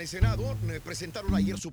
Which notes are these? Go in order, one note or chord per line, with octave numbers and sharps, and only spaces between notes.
A2
G2